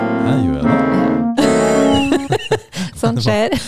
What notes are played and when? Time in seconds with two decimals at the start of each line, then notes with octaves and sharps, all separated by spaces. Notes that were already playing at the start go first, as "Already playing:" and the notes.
Already playing: A2 F#3 A#3 C4
0.61 D#2 C#3 A3 A#3 C4 D#4
1.37 D#2 D#3 F#3 A3 C#4 D#4
1.49 C4
1.61 C#4
1.75 C#4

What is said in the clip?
her gjør jeg det? Ja. sånn skjer.